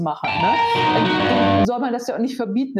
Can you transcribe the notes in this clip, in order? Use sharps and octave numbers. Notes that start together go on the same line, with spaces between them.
G5 A5
A#5
A#4
F#3 D#4
F#4
G2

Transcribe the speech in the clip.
machen. Ne? Ähm, dem soll man das ja auch nicht verbieten.